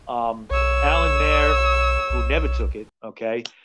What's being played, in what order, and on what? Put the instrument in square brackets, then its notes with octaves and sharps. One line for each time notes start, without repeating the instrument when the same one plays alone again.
[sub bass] B1 [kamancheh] C#5 E6
[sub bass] B1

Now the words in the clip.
Um, Alan Mair, who never took it, okay,